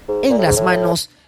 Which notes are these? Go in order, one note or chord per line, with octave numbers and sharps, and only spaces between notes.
G#2
A#2
A2
G#2
A2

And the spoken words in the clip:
en las manos